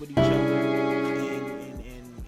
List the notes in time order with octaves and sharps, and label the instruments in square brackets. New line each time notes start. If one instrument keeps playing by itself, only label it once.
[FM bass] C3 [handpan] G3 D4 E5 [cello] C#4 G#4 [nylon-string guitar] E4